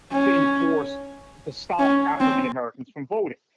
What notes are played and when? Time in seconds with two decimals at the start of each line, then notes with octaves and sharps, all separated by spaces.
0.12 C#4
1.79 C#4
2.20 C4